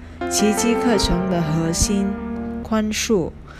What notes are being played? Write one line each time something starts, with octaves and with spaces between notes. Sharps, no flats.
C4 F4
G3 G4
C4 A4
C4
C3 A#4
C3
G3
D4
G3
A#3
G3
A#3
A#2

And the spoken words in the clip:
奇迹课程的核心宽恕